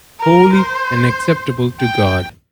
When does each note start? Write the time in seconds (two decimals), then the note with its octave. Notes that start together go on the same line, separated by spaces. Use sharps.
0.21 A#4
0.54 C5
1.80 G5